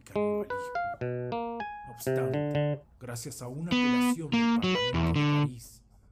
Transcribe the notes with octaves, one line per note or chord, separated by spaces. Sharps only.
G#3
B4
F5
B2
A#3
G#5
C3
D3
D3
B3
A#3
F#3
B4
E2
D3